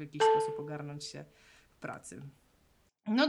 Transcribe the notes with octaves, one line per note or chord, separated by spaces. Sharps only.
A4 A5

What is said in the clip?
jakiś sposób ogarnąć się w pracy. No